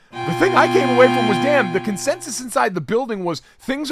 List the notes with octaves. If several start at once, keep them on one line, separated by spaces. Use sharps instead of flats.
B2 B3 F4 G5 G#5